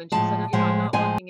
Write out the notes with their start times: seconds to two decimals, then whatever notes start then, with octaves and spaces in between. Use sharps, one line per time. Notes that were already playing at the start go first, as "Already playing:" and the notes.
0.12 A2 F3 G#3 A5
0.53 A2 F3 G#3
0.93 A2 F3 G#3 G#5